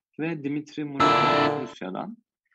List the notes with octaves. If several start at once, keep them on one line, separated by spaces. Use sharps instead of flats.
A#2 D3 D4 E4 E6